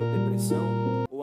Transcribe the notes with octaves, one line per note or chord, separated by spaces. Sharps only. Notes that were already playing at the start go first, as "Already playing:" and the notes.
Already playing: A#2 A#4
G3
A#2 A#4
C4